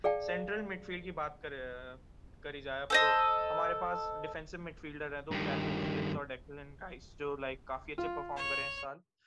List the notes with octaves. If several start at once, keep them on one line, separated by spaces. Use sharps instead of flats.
G#4 D5 F5 G5 A5
A4 C5 D#5
G2 D#3
F4
C#5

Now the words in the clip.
central midfield की बात कर, करी जाए, अब तो हमारे पास डिफेंसिव मिडफील्डर है दो कैल्विन फिलिप्स और डेक्लन राइस जो लाइक काफ़ी अच्छे परफॉर्म करे हैं इस साल